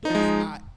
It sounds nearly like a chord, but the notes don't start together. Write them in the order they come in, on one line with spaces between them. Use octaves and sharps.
D#4 F3 G#3